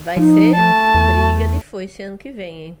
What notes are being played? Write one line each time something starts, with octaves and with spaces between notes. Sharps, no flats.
F3 D#4
A3 A5
E2